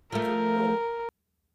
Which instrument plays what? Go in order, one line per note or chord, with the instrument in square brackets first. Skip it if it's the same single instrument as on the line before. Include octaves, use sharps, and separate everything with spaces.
[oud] F3 A3 [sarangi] A#4